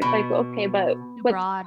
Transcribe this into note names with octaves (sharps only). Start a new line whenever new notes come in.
B2